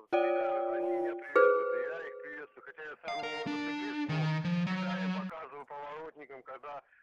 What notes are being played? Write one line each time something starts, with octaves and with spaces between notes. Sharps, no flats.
F4 C#5 D5 G5
G#4 B4 C5
F5
A#4
D4
D#3
F3
F#3